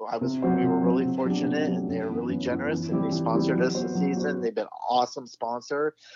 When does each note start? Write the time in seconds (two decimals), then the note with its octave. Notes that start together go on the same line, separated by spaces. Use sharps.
0.21 C3
0.42 F#3 C4 F#4 C5
0.63 C3
0.83 F#3 C4 F#4 C5
1.05 C3
1.25 F#3 B3 D4 G4
1.45 C3
1.66 F#3 B3 D4 G4
1.87 F#2
2.08 E3 B3
2.29 F#2
2.50 E3 B3
2.71 E3
2.92 G3 C4 E4 G4
3.12 E3
3.33 G3 C4 E4 G4
3.54 F#3
3.75 B3 F#4 C5
3.95 F#3
4.16 B3 F#4 C5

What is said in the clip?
I was. We were really fortunate, and they were really generous, and they sponsored us this season. They've been an awesome sponsor.